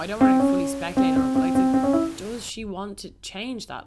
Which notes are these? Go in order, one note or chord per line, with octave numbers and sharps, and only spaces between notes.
C4
C#4
C4
C4
C4
C4
C4
C#4
E4